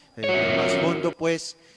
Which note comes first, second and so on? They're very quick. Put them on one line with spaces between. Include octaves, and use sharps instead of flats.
C#5 F#4 E5 F4 A#4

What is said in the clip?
eh, en más fondo, pues,